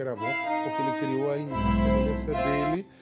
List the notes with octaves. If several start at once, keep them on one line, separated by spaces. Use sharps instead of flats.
E4 F5
D#4
B1 G#2 E4 C5
C4 F4 E5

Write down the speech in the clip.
era bom, porque ele criou a, a semelhança dele,